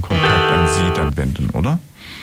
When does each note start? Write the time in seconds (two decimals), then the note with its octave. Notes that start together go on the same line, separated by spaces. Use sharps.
0.10 D#3 E3
0.24 G4 A4 F#5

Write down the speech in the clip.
Kontakt an Sie dann wenden, oder?